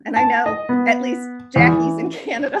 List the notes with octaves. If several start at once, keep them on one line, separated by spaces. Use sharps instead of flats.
A5
D#5
B3
E2
E3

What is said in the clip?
And I know at least Jackie's in Canada,